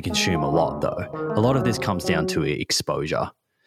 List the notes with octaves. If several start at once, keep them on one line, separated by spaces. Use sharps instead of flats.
G#3
F4
C#3
D2
D#5
D#3
A3
D#2
F#3
C3
F#3